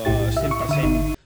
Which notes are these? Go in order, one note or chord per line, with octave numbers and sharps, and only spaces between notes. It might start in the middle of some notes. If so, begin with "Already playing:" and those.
B1 A2 E4 G4 A6
E5
C#6
D3 E5 D#7
G1 D#4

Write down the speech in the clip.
eh, 100%